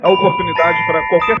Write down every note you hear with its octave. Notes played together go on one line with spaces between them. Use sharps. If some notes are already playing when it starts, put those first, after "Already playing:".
B5 D7 F7
A5 A6 A#6 C7 D7
A#5 D#6 D7 E7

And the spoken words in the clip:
a oportunidade para qualquer